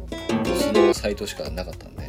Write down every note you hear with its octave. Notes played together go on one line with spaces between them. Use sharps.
E4
D#2 A2 D3
F#3 C4 F4
C#4 D4
E4 F4 G4 G#4 B4 F#5